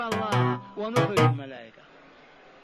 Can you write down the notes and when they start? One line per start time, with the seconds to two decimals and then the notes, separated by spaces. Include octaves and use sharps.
0.12 G2
0.32 B2
0.96 C#3 E3
1.17 B2 D#3